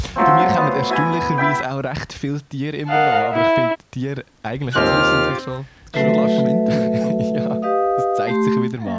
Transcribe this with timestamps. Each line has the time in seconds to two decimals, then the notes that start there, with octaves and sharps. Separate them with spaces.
0.16 F3 F#3 A3 C4
0.56 B3
0.90 E4 G#5
1.38 E4 E5 G5
2.87 A#4 D#5 F5 F#5 A5
3.32 E4 E5
4.75 D#2 C4 F4 G4 D6 F6
5.94 F#3 A3 F#4 A4 B4 E5
7.62 G4 B4 D#5 F5 D#6
8.27 A3 G4 C6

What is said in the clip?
Bei mir kommen erstaunlicherweise auch recht viele Tiere immer noch, aber ich finde Tiere eigentlich auch... Tiere sind natürlich schon die Grundlage Schon- vom Internet. Ja, das zeigt sich wieder mal.